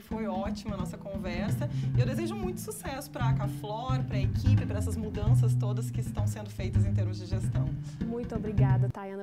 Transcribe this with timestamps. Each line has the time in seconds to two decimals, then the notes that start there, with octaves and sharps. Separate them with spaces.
0.11 A3
0.35 A3
0.46 G#3
0.68 F3
0.79 E3
1.14 G#3
1.26 A3
1.33 F3
1.37 G#3
1.48 B2
1.60 B2
1.71 C3
1.83 C3
1.94 B2
2.06 A2
2.43 F3
2.51 E3
2.86 D3
3.20 C3
3.32 F3
3.43 D3
3.89 C3
4.00 B2
4.12 C3
4.23 A2
4.35 A2
4.46 G#2
4.57 F2
4.92 E2
5.03 F2
5.15 G#2
5.22 A2
5.26 B2
5.95 B2
6.06 A2
6.18 G#2
6.58 B2
6.64 A2
6.75 G#2
6.86 G#2
7.32 A2
7.43 B2
7.55 C3
7.67 D3
8.01 F3
8.23 F3
8.35 D3
8.46 E3
8.58 C3
8.70 B2